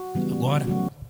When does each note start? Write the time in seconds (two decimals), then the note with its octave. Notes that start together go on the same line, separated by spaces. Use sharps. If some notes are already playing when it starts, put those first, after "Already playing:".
Already playing: F#4
0.15 C#3 E3 G3 B3
0.67 C#3 F#3 A3 F#4